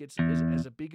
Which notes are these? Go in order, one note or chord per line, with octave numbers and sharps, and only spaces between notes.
E2